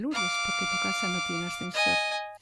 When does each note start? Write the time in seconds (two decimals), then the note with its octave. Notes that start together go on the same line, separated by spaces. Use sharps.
0.11 F5 D6
1.74 D#5 G#5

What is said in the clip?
Lourdes, porque tu casa no tiene ascensor.